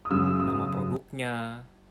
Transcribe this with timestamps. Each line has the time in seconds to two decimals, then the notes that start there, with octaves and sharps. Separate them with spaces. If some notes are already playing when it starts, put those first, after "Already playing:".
0.05 D#6
0.10 F#2 C#3 F#3 E6
0.40 D#6